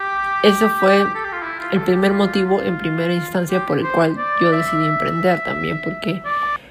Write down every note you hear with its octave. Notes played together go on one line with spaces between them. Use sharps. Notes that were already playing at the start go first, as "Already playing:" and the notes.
Already playing: G4
A4
G4
F4
E4
F4
A4
G4
F4
F4
G4
C5
D5
E5
D5